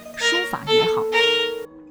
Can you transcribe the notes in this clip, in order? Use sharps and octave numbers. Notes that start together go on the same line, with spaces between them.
A#4
A4
A#4